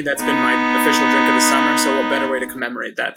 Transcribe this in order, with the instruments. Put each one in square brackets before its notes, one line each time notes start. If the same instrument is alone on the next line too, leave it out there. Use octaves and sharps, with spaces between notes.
[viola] B3 D#4